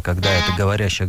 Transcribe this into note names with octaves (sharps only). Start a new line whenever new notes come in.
G#3